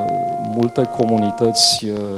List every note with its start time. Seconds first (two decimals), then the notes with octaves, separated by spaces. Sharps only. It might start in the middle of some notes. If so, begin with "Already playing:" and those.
Already playing: G3 F4 F5
0.29 G3
0.68 F5
0.76 A#3 D#5
1.21 A#3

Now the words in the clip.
Multe comunități